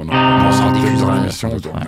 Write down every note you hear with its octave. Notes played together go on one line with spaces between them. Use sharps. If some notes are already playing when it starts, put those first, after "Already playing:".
C3 D#4